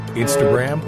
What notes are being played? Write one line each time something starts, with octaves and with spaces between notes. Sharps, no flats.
C#3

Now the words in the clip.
Instagram,